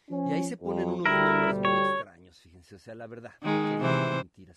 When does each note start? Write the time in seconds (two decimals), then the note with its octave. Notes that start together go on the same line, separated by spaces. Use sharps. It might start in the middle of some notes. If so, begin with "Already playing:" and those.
0.10 F3 C#4
0.61 F2
1.06 D2 G3 E4 A#4
1.65 C#5
3.43 D#3 G#3
3.79 C3 E3 C5